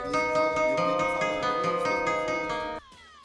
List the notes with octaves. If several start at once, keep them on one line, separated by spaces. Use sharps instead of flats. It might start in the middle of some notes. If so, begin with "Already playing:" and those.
Already playing: B3
D#4
D#4
D#4
F3
D#4
G#4
B3
F3
D#4
G#4
D#4
A#3